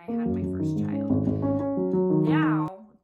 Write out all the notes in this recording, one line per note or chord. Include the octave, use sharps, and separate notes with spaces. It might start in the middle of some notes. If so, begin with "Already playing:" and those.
A#3
F#2
F#2
D#3
G#2
C#4
G#1
G#1
C#4
C#4
F#3
F#3
D#3
D#3
D#3